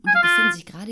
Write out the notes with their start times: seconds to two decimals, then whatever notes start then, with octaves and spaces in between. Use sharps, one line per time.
0.07 G#5
0.15 F5
0.23 F4